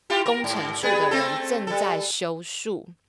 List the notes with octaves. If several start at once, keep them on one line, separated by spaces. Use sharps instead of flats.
E4 F4 G4
A#4
G#2
G3 B3 G#4
A3 C4 A4
G3 A4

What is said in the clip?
工程处的人正在修树。